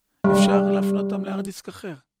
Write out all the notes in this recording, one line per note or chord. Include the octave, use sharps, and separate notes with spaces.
G3